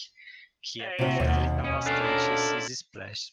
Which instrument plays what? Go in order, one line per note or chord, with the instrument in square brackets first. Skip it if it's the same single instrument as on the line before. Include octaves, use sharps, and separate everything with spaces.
[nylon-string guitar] C3 F#4
[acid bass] D#2 [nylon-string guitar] B2
[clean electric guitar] B3 [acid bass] C#4
[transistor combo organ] D4 A4 [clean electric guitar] B4 D5 F5
[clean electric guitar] E4 F4 A#4